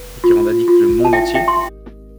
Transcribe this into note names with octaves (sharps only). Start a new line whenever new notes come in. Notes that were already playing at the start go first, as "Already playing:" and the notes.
Already playing: B4
F4
F4
A5
E4 E5 G5
E5 G5
C6